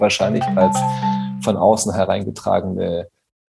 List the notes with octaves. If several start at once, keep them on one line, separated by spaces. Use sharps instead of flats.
C3 E5
G5
G3
A5
C3 G5
A5
G3 A5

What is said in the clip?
wahrscheinlich als von außen hereingetragene